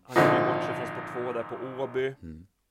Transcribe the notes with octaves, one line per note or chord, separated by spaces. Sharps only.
G#1 A#2 D3 F3 D#4